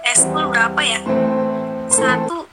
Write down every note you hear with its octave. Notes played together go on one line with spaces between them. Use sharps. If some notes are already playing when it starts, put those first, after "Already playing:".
Already playing: E5
E2 E3 G3 C4
A2 E3 A3 C4 C5
C5
A2 E3 A3 C4 A4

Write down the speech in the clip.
eskul berapa ya satu